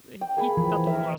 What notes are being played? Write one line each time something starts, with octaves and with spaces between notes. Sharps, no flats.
G5
A#3 G#4 B5
E3 F3 G#4
A#4 E5